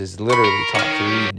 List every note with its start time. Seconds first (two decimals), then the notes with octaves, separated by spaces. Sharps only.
0.30 B5 C#6
0.45 A#4
0.75 D#3 C#5 F6
1.07 F#3 G4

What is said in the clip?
is literally top three in,